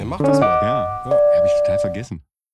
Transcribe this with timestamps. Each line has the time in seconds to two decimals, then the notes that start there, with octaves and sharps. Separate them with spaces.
0.20 D3 C#4
0.42 D#5 F#5 D6
1.11 D5